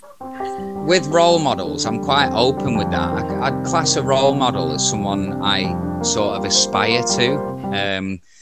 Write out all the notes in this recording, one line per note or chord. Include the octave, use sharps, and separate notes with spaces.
C4
G4
G3
G3
C4
G4
G3
G3
D3
G3
F2
C4
D3
G3
F2
C4
D#3
G3
C3
C3
D#3
G3
C3
C3
C3
G3
F2
D4
C3
G3
F2
D4
A#3
F4
G3
C5
A#3
F4
G3
C5
C3
G3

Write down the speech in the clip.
with role models, I'm quite open with that. I, would class a role model as someone I sort of aspire to. Um,